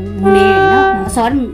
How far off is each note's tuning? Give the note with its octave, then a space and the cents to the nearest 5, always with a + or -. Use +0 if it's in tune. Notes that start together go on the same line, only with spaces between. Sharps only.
G4 -25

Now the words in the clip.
हुने होइन। सर